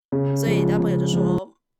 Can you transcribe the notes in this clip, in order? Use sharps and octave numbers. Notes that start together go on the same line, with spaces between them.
C#3
F3 G#3
C#3
F3 G#3